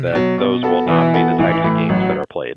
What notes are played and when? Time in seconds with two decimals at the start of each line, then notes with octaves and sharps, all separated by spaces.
0.12 B2 F#3
0.38 B2
0.63 B3 F#4 A4
0.88 B2 E3
1.14 B3 F#4 A4
1.38 A1 E3
1.64 A2 E3
1.89 A1 F#3